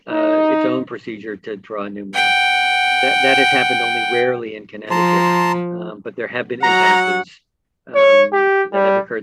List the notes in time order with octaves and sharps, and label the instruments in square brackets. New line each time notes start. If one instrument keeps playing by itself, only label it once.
[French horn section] D#4
[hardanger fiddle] F#5 G5
[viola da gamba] F3 [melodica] A5 A#5 C6
[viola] F#3 F#5 [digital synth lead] A#5
[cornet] C#5
G4
G3